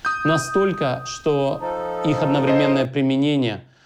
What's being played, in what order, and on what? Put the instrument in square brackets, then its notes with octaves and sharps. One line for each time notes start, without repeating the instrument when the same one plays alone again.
[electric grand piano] D#6 G6
[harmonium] F3 D#4 A4
[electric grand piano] C5 D#5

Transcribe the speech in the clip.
Настолько, что их одновременное применение